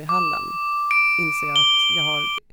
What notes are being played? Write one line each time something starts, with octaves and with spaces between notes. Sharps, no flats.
D6
D7
G7